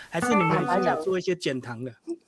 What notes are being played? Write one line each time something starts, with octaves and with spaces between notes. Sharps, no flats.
B3
D4
A4
F#3
B3